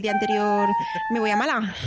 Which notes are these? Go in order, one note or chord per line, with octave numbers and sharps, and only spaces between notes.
G5
G#5
A#5
A5
G#5